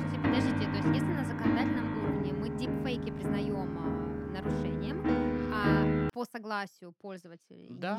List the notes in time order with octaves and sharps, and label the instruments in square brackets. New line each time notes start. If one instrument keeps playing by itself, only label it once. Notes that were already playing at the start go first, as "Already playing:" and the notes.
Already playing: [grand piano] G#1 G2 D#3 A#3
G#1 G2 D#3 A#3
G#1 G2 D#3 A#3
G#1 G2 D#3 A#3
D#2 C#3 G#3
D#2 C#3 G#3
D#2 C#3 G#3
D#2 C#3 G#3
D#2 D#3 G#3 B3
D#2 D#3 G#3 B3
D#2 D#3 G#3 B3